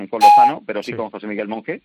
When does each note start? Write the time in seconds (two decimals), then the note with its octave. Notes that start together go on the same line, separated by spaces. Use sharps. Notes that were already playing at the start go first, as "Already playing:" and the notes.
0.21 G#5